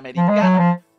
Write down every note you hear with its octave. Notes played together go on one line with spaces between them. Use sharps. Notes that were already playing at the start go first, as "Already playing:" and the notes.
F3
G#3
F#3
F3